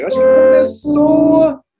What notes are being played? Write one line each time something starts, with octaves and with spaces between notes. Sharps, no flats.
F#2 F#3 A3 C4 C5
D2 C3 F#3 D4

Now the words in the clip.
Eu acho que começou